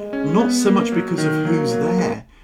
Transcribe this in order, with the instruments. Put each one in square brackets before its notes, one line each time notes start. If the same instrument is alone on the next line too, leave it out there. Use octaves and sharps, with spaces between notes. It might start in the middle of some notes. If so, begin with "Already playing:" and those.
Already playing: [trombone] G#3
[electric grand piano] C#4
B3
A#3
F#3
D#3
[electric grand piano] F#3 [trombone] A#3
[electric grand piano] F#3
G#3